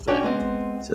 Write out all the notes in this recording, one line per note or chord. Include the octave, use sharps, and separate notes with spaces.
C#4 D4 F#4 C#5 G5
G#3 B3 C4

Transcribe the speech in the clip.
threat. So